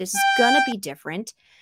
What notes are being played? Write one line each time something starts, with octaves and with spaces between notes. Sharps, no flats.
G5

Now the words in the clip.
This is going to be different,